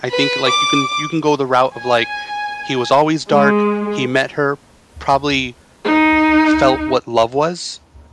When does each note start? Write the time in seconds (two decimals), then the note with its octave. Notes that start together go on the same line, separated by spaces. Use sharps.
0.11 B4
0.49 D6
1.76 G#5
3.31 G#3
5.85 D#4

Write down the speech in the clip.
I think like you can you can go the route of like he was always dark. He met her, probably felt what love was,